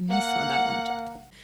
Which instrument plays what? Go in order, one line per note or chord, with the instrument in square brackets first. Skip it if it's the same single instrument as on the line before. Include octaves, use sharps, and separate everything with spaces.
[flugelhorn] A#3 [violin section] F#5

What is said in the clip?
nismo dali v načrt.